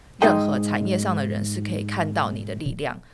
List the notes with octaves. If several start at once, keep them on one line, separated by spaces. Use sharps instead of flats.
G#2 G#3 D#4 G#4 D#5 G5